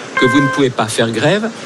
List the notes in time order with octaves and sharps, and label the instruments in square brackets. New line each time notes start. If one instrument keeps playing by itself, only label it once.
[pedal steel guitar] C5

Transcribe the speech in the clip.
que vous ne pouvez pas faire grève